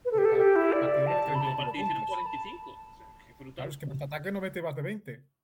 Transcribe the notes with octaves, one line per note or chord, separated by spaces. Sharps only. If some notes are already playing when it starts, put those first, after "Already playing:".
B4
A4
G4
A4
G4
E4
D5
A5
B5
A5
A5
B5
A5